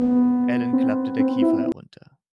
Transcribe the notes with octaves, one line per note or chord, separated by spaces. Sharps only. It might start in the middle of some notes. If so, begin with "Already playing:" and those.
Already playing: B3
C4
C4
E4